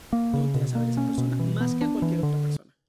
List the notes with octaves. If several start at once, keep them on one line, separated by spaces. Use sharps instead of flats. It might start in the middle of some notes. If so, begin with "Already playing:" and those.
A#3
C#3
B2
A#3
C#4
B2
E3
B3
D4
E3
D3